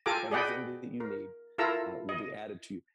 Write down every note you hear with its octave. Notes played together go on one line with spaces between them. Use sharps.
F4 G4 A4 G#5 A#5 D6
G#4 D5 D#5 F#5 G5 B5
A#4
E4 F4 A4 A#4 A#5 E6
D#5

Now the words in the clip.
Everything that you need uh, will be added to you.